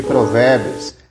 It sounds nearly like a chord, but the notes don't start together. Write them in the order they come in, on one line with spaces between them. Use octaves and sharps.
G#4 B4 A4 D4